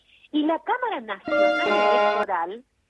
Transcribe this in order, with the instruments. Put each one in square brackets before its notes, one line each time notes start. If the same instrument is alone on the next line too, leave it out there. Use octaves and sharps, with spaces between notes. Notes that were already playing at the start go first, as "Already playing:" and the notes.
[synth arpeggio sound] D#4 D5 [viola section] F5
[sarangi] G#3 [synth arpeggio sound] G#4